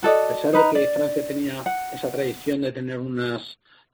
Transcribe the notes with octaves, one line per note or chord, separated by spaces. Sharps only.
F#4 A4 D5 D#5
D#4 B4 A#5
D5
F#5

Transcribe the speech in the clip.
a pesar de que Francia tenía esa tradición de tener unas,